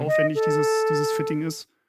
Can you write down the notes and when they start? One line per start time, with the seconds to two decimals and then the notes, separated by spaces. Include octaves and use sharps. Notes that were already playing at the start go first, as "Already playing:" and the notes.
0.07 D#5
0.35 A4